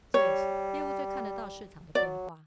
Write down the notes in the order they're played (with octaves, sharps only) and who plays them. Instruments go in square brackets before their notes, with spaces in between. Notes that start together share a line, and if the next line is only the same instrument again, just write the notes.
[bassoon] G3 [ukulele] C#5
[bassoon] F#3 [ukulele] D5